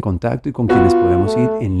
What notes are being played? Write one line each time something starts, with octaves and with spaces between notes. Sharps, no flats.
B3 F4 F#4
A3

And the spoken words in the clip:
contacto y con quienes podemos ir en